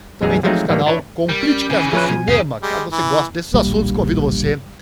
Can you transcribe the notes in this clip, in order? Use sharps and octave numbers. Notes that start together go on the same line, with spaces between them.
B1 F#2 E3 G#3 G#4 A#5
F3 F#3 G#3 A3 C4 D#4
A2 D#3 E3 G3 A#3
D4 E4 B4 C#5
G3 A#4
C#4
C#3 E3
F3 B4 C#5 E5
B2 G#5
E2 G#2 C3 G#4 F5
G3 G#3
E3
D1 A#1 G3 A#3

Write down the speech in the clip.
também temos canal com críticas de cinema. Caso você goste desses assuntos, convido você